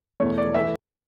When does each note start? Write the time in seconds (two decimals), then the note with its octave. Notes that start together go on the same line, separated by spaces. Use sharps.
0.20 E2 B2 A3 C#5
0.38 D5
0.54 E3 A3 E5